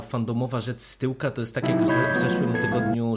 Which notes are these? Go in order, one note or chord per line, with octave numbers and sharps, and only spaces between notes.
C3 F#3 B3 D#4 E4 G4
C#5 D#5 B5 G6 G#6
F3 F#3 A3 B3 F4
G#2 A4 B4 G#6
C#2 A2 G#3 E4 F5